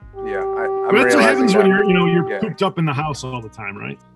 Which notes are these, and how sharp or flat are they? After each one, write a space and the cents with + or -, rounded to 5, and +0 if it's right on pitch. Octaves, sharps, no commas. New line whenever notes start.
G4 -20